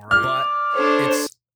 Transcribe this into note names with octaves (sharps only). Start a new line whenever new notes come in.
D5 F6
D4 A4 C5 C#5